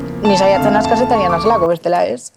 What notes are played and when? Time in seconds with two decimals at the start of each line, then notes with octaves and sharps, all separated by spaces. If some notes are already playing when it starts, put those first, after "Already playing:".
Already playing: E2 C#3 F3 A#3
0.25 A5
0.55 F2 D3 A3 F5
0.85 A5
1.15 C#6
1.30 D6
1.45 C#6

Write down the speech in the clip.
ni saiatzen askazetarian azelako bestela, ez?